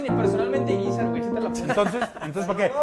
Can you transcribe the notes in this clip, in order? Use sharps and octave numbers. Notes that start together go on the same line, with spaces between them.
A#1
G3
G3
A#2
G3
A#2
A#3
A#3
A#3
A#3